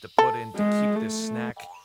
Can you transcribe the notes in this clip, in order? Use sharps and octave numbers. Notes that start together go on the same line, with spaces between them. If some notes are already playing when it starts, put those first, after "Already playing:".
A4
G#3
A3